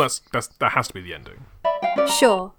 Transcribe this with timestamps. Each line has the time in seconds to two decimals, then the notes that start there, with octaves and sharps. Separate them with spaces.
1.64 D5 E5 B5
1.82 F5 G5
1.96 C#4 B4 D5
2.09 A#5
2.22 A#5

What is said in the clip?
that's that's that has to be the ending. Sure.